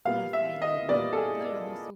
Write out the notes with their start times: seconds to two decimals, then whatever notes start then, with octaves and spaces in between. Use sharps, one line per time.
0.05 A#2 G3 B3 F5
0.33 E5
0.62 D#5
0.89 A#2 G3 B3 D5
1.13 A4
1.17 G#4